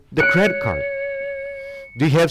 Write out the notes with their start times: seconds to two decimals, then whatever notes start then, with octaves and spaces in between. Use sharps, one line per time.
0.20 C#5 F#6 C#7 D7